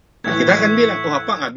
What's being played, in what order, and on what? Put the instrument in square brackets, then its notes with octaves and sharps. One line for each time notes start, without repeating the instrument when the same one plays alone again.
[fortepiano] A2 E3 [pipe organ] E5 F#5 C#6 [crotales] G#6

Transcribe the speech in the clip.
Nah kita akan bilang, oh apa nggak